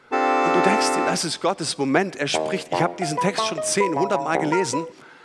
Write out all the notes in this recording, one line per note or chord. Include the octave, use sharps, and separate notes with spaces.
C4 D4 F4 G4 A4 A5
D#2
F2
F5
B4
A3
D#5
B4
C#3
C#3
C2
A#4
B4